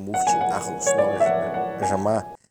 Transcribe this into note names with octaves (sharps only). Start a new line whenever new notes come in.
F#5
G#5
F#5
C#5
D5
E5
F#5
F#5
G#5